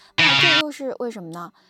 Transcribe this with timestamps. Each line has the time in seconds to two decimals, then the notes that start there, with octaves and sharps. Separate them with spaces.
0.19 E3
0.29 C#3
0.39 C#3